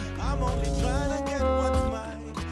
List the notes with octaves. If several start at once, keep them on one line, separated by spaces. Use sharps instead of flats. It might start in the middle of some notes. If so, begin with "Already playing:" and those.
A1 C#3
C#4
D2 C4